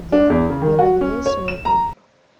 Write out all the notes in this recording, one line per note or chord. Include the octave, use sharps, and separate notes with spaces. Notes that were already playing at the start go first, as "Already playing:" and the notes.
D4
E2
C#3
D#3
F#4
C#4
C#5
E7
A#5